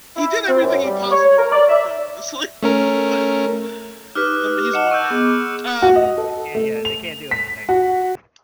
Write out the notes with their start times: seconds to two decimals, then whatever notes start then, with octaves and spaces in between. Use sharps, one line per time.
0.16 E4
0.48 C4
0.62 F#2
0.84 G3
1.11 C#5
1.38 A#4
1.52 D5
1.69 E5
2.63 A3 C#4 A#4
4.15 D#4 G4 B4 D6 F6 F#6
4.73 D#5 F#5 A5 C#7 E7
4.91 C#6 E6 G6
5.10 B3 G#4 D6
5.30 E6
5.82 F#4
5.96 D#5
6.18 A4
6.55 A3
6.85 F7
7.31 B6
7.69 F#4